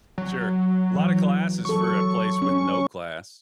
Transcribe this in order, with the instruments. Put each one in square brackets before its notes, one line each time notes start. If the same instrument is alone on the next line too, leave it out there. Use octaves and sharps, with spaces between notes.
[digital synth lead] F#3
[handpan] E3
[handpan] F#3 A4 [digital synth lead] C#6
[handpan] C#4